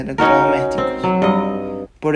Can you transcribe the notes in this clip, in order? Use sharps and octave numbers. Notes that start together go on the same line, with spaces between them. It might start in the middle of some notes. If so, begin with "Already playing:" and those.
C#4 D#4 F#4 A#4
C4
F#3
G2 D#5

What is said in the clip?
electrodomésticos. Por